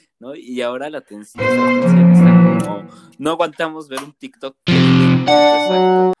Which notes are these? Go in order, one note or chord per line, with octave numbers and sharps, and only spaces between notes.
B2 C5
C#3 F3 A#3
A#2 E3 F#3
C3 F3
D4 F#5
F#3